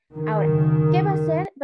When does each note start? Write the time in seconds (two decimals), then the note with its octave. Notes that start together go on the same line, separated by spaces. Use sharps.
0.15 D#3
0.44 F#2 C#3